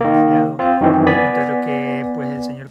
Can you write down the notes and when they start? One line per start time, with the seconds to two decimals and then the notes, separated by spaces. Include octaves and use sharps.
0.01 D#3 A#3
0.59 C4 F4
0.81 F#2 D#3 E3 C4
1.07 B3 D5 G#5 B6